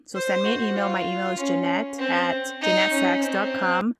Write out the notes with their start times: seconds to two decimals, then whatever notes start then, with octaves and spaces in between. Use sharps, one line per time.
0.15 C5
0.45 F#4
0.75 F4
1.37 C#4
1.98 C4
2.61 D#4
2.92 C#4
3.22 C4